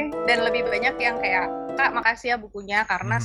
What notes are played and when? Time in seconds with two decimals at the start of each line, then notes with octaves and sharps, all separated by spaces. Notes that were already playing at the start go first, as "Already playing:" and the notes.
Already playing: A3
0.12 E3 E5
0.25 E5
0.38 E3 D5
0.51 F5
0.64 E3 F#5
0.82 F#5
0.91 E3
0.99 G5
1.16 C#4 F5
1.43 E4
1.69 F3 E5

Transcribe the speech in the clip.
Dan lebih banyak yang kayak kak makasih ya bukunya karena Mhm.